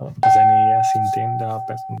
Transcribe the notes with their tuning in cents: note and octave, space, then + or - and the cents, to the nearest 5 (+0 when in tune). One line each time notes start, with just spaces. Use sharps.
G5 -35